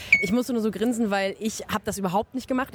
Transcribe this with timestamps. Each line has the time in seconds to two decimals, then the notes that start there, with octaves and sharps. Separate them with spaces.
0.12 C#7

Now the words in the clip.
Ich musste nur so grinsen, weil ich habe das überhaupt nicht gemacht.